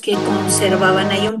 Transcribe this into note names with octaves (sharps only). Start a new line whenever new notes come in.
G#2 D#3 G#3 D#4 F#4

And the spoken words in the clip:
que conservaban ahí un